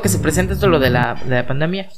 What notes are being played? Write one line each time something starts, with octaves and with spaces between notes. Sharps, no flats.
G#2 F#3
D#1 D3
A#1
C#2
B2
G2 C#3 E3 A#3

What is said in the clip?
que se presenta esto lo de la, de la pandemia.